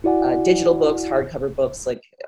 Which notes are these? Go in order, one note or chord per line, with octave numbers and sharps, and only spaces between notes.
E4 F#4 D5 F#5 G#5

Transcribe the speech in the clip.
uh, digital books, hardcover books, like